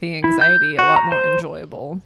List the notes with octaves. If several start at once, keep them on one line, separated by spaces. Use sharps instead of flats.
E4
G6
F#4
A#5
C5